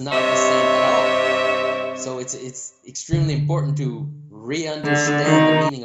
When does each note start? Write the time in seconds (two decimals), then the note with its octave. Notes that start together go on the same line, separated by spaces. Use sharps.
0.11 G2 C3 C#5 D#5 E5
3.13 D3
4.84 D3
5.24 D#3 D#4